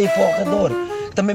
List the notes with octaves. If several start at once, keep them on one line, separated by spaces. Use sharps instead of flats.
E5
D4
F4
G#4